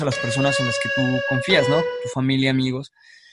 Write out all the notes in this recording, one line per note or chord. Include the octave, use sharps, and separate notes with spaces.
C#5
B4